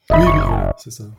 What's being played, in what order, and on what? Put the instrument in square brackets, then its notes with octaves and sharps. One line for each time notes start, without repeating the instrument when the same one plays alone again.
[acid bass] F1 [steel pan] D#5 E5 B5
[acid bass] F#1 [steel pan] C#6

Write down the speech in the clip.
Oui, oui, voilà, c'est ça.